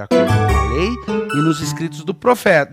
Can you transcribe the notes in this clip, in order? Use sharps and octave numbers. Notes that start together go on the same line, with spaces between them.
F#3 B3 E4 F4 B4 E5
G#2 A4 F#5 D6 G#6
C#2 G4 C#6 D6 A#6
G#3 A4
E6 F#6 E7
D3